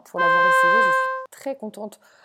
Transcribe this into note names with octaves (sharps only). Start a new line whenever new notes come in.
C5